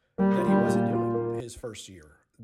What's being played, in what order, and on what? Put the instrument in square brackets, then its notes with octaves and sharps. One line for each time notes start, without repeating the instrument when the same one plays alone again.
[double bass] G3 [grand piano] A#3
[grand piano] F4
[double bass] G3
[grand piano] A#2
A#2
F4
A#3